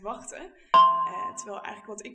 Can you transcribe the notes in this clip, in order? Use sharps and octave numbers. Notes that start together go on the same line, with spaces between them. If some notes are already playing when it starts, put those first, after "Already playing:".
C6